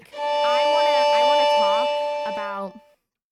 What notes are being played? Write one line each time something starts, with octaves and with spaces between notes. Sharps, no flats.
D5 A5